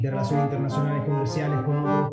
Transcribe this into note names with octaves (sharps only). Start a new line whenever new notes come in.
G3
A#3 D4 G#4
A#2
G#3 C4
G#3
D#4 G#4
F3
C4 G4
D3
G3 D4 G4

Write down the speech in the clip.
de relaciones internacionales comerciales con otros